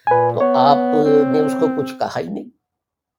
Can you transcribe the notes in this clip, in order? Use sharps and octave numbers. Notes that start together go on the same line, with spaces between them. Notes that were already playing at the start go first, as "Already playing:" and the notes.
A#2 B4 G#5
B3 C#5
C4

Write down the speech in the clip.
تو آپ نے اس کو کچھ کہا ہی نہیں۔